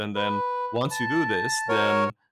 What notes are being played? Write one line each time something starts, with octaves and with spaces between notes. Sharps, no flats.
B4
A5
F#4 A#4 C#5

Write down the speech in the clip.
And then once you do this, then